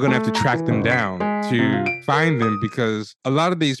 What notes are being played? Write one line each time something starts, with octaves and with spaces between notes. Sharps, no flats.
A3
A#5
E3
F#1
B6
G#3
C3
F4
D7
A#4
D#6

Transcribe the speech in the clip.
going to have to track them down to find them because a lot of these